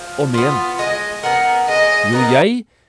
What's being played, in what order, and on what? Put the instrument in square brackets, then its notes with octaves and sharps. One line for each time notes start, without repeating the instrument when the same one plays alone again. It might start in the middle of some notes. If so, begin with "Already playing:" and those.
Already playing: [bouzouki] F3
B3 F4
[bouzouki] G#3 [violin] D#5
[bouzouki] B3 D#4 A#4 [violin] F#5
[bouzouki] G#3 [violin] D#5
[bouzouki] B3 D#4 A#4